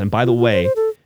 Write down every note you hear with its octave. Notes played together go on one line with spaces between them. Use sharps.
F4
F4
C5
C5
A4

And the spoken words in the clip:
And by the way,